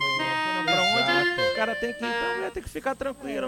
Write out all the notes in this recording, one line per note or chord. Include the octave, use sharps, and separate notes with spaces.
C6
D#4
F5
F4
C5
D5
A#3